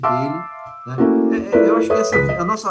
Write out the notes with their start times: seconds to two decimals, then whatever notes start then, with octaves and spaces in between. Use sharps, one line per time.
0.03 E5 F5 A5 C6 D6 E6
0.98 A3 A#3 C#4 E4 F#4
1.52 A3 E4 F4 A#4 B4 D5
1.90 A4 B4 C#5 E5 D#6
2.13 C#2 G#3 B4 B6
2.29 D#5